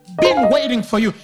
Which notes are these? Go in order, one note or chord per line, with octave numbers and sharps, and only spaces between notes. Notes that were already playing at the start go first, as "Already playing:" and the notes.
D#5
C5
G#5
F5
D#5